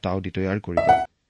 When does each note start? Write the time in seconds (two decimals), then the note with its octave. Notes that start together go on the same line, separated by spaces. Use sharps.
0.77 E5
0.89 F#5